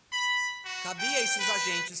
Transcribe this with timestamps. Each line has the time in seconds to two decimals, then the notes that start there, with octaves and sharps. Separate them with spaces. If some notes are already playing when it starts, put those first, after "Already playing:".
0.12 B5
0.65 F#4
0.99 G5
1.39 B4